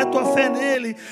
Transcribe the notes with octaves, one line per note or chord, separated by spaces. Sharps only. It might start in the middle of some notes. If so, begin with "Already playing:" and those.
Already playing: B2 G3 E4 F#4 A#4
C#4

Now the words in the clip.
a tua fé nele,